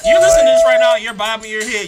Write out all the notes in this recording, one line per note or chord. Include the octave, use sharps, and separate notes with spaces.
E5